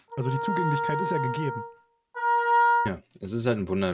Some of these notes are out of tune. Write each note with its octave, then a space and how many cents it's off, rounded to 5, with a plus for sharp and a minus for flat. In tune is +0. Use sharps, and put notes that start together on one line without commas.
A#4 +0
A#4 +25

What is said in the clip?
Also die Zugänglichkeit ist ja gegeben. Ja, es ist halt ein Wunder.